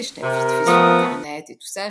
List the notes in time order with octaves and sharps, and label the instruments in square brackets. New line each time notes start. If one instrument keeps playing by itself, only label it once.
[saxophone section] C3 [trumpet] A#4
[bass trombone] F3 [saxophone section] A3 B3 [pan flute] D#6